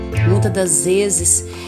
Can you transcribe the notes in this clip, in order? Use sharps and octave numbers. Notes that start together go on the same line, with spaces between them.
A2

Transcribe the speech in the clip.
muitas das vezes